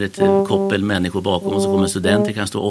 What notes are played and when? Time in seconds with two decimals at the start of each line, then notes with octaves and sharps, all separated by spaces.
0.19 G3
0.50 G3
1.42 G3
2.04 G#3